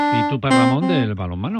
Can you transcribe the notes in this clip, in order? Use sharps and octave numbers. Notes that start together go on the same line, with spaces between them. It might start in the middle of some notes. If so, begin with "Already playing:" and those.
Already playing: D4
C4
C4